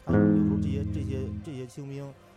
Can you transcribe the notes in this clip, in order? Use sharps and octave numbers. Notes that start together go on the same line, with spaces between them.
E2 G#2